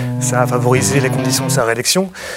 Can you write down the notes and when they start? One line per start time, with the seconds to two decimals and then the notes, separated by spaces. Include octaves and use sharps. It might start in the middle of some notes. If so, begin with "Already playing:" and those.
Already playing: B2
0.14 D3
0.76 G2 G3
0.91 C4
0.97 B2 B3
1.18 C3 C4
1.38 C3 E3 C4